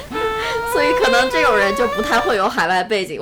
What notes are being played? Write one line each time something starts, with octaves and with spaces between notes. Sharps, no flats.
A4
A#4
B4
C5
B4
C#5
D5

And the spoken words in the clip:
所以可能这种人就不太会有海外背景。